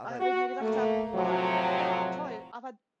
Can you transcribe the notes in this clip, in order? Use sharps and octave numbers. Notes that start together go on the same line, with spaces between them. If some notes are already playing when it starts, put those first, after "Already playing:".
F#4
A3 A#3
A2 C3 F3 F#3